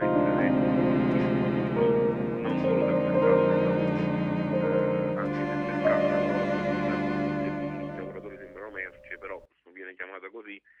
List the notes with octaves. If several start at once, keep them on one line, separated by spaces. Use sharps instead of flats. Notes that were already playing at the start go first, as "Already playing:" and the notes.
Already playing: D2 C3 F3 G#3 D#4 F4 C5
D4
C4
A#3
A#3
F2 D3 G#3 C4 D#4
C5
A#4
D5
C5
C5
A#4
C5
C5
A#4
C5
D2 D3 G3 D4 F4
D#5
D5